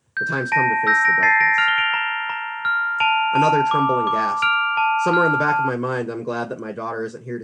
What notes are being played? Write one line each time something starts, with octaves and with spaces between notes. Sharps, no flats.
G6
A5 A#6 D7
E6 G6 A#6
A#6 D7
A5 A6 C7
A#6 D7
F6 F7
G7
D7 F7
A#5
A#5
F6
A5 D7 F7
A5
D6
D6
F6 D7 F7
A5
F6
A5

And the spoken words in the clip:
the time's come to face the darkness. Another trembling gasp. Somewhere in the back of my mind, I'm glad that my daughter isn't here to